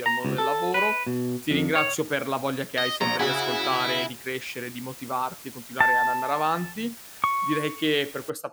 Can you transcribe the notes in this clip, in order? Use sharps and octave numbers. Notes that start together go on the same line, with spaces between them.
A#5
C#2
A4
B4
B2
F2
C#5
D#5
A#1 A#5
C#3 E4 F#4 G#4 E5
A5
C#6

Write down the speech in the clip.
al mondo del lavoro. Ti ringrazio per la voglia che hai sempre di ascoltare, di crescere, di motivarti e continuare ad andare avanti. Direi che per questa